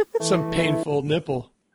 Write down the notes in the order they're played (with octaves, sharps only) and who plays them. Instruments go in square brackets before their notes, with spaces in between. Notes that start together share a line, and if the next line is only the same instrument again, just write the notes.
[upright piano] E3 [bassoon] A3
[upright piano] E3
E4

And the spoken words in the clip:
some painful nipple